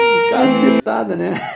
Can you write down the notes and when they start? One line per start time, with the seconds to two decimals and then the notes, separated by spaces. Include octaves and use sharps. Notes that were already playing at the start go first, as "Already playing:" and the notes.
Already playing: A#4
0.39 E3 A3 C4